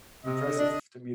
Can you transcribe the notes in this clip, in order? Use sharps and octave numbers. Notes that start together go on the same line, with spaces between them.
C3 D#5
D3
D4